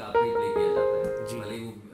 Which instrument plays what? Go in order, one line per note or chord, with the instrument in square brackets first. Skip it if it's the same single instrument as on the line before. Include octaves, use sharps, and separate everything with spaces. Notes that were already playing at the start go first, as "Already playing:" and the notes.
[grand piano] A#4
A#4
G#4
C5